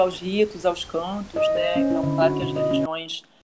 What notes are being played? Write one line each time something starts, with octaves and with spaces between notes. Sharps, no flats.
D#5
C5
C#4
E4
D3
F#4
B2
D#5
C#4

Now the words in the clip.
aos ritos, aos cantos, né, então, claro que as religiões,